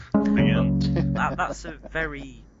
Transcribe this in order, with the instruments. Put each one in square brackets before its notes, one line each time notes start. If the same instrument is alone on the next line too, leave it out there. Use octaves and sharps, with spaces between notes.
[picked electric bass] G#3 C#4
C#2 C#3 F#3 A#3